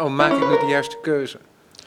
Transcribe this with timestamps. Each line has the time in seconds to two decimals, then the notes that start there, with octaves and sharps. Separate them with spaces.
0.20 E4
0.31 C#4
0.42 B4
0.53 A#4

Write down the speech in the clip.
oh, maak ik nu de juiste keuze?